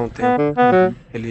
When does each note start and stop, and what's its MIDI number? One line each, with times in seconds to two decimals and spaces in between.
0.22 0.36 59
0.38 0.50 50
0.57 0.67 59
0.72 0.85 54